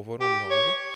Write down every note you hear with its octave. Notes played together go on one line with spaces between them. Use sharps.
G4
C#5